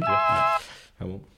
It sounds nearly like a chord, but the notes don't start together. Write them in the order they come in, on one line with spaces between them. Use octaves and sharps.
E5 E6 G#5 C6